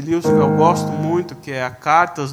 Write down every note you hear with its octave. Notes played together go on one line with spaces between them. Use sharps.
G#2 D#3 A#3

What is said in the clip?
Lewis que eu gosto muito, que é a Cartas